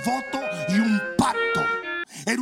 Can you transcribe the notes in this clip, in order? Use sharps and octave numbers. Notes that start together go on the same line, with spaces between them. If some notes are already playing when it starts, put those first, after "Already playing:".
Already playing: C#5
C4
G#3
C4 D#5
G#3 D#5
C4 C#5
G#3 C5
F3
G#3
F#2 A#4
C#3
F#3
D#4 F4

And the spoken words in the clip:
voto y un pacto. Era